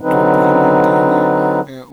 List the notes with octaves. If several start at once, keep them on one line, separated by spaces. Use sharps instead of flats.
D3 F#3 C4 D#4 B4